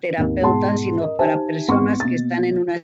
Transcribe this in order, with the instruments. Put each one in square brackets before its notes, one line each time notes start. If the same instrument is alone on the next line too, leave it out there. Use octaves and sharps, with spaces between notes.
[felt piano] G#1 D#2
G#2 B2 G#4 F#5 A5 C6
A#4 D#5
D#4 G4 C5 E5 G#5 A5
G#1 B3 F#5 C6 C#6
B2 A#3 A6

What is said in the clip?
terapeutas, sino para personas que están en una